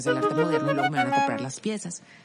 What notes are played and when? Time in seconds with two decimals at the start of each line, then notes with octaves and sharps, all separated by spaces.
0.06 D#4 B4
0.21 G#4
0.37 A#4
0.51 A#4
0.66 C#5
0.78 F5
0.82 F#5
0.97 C#4 F#5
1.12 G#5